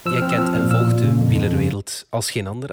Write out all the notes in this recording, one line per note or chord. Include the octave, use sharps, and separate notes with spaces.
F3 E6
C4 F6
E6
F3 F6
A#2 F6
A#2 E6
A#2
C#3
F2
F2
C#3